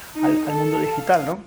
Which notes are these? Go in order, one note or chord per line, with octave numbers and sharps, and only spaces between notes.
D#4
A4
F5